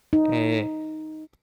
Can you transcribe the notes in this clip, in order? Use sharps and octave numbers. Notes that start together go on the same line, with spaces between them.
D#4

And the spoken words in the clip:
É,